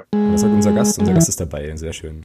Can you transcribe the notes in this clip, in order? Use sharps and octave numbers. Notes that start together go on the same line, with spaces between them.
G#3
G#3
F#3
E3